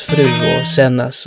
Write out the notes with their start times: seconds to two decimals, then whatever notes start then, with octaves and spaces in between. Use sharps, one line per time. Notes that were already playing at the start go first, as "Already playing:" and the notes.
0.09 E3 D4
0.24 D#4
0.39 D#4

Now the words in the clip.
fru och Sennas